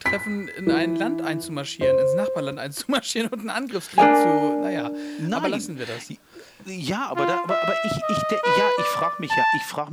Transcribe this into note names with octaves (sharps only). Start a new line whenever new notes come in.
B6
E3
C5
D4 A#4 D5 G#5
F4
E5
D#5
B4
D5
A5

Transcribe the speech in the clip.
treffen, in ein Land einzumarschieren, ins Nachbarland einzumarschieren und einen Angriffskrieg zu, naja, Nein. aber lassen wir das. Ja, aber, da, aber, aber ich, ich, der, ja, ich frage mich ja, ich frage